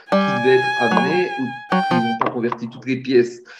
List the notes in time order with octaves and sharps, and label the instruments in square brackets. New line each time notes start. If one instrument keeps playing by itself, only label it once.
[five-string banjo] G3 [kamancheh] G#5
[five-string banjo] F#3
[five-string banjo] F#3 [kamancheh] G5
[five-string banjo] F3